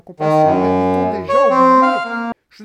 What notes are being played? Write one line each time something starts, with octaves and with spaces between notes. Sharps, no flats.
D#3
F#2
C#5
C4
F5
A#3